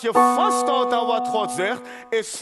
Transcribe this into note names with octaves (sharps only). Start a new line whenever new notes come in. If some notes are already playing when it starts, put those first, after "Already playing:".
B3 A5 C#6